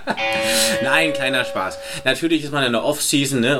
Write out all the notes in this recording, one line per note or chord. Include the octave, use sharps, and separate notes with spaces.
C#5 G5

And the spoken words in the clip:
Nein, kleiner Spaß. Natürlich ist man in der Off-Season, ne?